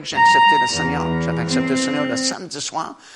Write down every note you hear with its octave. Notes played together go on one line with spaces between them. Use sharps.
A#5
E2
C4